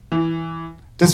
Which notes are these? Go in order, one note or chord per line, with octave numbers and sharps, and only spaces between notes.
E3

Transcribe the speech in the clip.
Dass